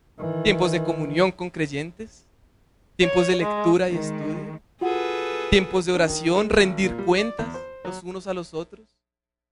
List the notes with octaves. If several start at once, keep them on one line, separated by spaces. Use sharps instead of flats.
D#3 E3
C#5
G#3
D#3 G#3
F4 F#4 G#4 A4 B4 F#5
D4
D#3
G#3
G#1
A#2
G3
D5
E2
C5
F#3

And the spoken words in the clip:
Tiempos de comunión con creyentes, tiempos de lectura y estudio, tiempos de oración, rendir cuentas los unos a los otros.